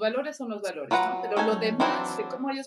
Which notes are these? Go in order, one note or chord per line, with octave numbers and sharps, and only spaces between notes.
F#3 F4 B4 F#5 A#5
C#4 D#4 A4 G#5
E3 F#3 C4 D4 E4